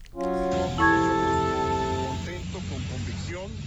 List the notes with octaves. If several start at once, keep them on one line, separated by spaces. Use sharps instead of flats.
F#3 C#4 F4
C3 E4 A4 A5 C#6 G#6